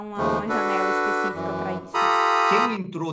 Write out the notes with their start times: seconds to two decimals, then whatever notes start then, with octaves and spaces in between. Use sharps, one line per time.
0.18 D#2 C#3 F3 G#3 A3
0.49 D4 F#4 A4 B4
1.34 F#2 E3
1.94 F4 G4 A4 A#5 B5 D#6